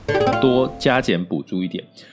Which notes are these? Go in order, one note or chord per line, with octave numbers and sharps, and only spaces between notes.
D3
G4
G#4
C4
F4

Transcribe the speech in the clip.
多加减补助一点。